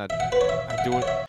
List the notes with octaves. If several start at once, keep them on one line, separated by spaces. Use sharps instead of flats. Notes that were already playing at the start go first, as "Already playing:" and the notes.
E5
F#5
B4
C#5
E5
E5
F#5
F#5
C#5
E5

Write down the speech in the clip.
I, I don't,